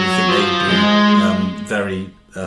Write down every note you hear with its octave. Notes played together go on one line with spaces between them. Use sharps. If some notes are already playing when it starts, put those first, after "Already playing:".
Already playing: F#3
F3
G#3